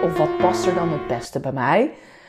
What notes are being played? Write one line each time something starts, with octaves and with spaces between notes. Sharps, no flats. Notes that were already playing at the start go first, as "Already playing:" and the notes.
Already playing: A2 F#4 A#4
F4
A2 F4
F#4